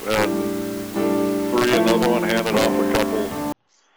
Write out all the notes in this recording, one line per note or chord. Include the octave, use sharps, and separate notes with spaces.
A2 G3 D4 A4
A2 G3 D4 A4
F3 A3 E4
D2 D3 G3 C4
D3 A3 D4 A4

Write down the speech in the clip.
Had three another one. Handed off a couple.